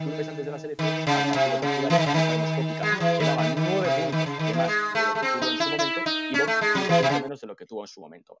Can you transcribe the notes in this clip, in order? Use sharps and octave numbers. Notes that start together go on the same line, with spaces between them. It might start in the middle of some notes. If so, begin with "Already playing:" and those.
Already playing: D#3
D#3
C#3
C3
C#3
E3
D#3
C#3
D#3
G#3
F#3
E3
D#3
D#3
D#3
C3
D#3
C#3
D#3
E3
G#3
A3
A3
C4
D#4
E4
E4
D#4
C#4
A3
G#3
F#3
E3
C3
C#3